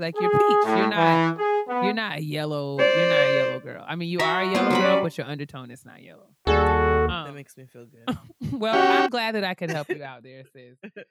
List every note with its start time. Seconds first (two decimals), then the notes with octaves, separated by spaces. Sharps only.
0.16 G#4
0.64 A2
0.96 E3
1.37 G#4
1.68 B3
2.79 C5 D5
4.19 F#4 E5 A#5
4.55 A#3 B3 F4 C5
4.70 F#3 G3 B5
4.84 C#4 D5
6.47 D#2 G3 F#4 G#4 A4
8.73 C#4 F#4 G4